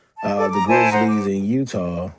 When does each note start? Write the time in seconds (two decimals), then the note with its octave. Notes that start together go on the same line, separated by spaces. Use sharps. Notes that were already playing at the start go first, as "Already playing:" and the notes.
0.18 A5
0.36 A4 D5 D6
0.51 A#5 D6
0.68 E4 C5 G#5 A5
0.91 D#4 C5 F#5 A#5
1.07 D6